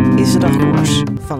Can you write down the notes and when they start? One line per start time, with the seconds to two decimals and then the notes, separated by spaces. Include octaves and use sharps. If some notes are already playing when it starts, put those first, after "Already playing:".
Already playing: C3 G3 B3 D#4
0.45 C#3
0.59 D3
0.73 B2 D#3 G#3 C#4
0.88 D3